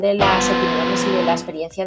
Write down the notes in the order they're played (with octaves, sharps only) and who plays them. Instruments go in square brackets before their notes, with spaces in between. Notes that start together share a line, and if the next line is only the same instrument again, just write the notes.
[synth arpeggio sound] G1 F5 D6 [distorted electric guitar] F3 B3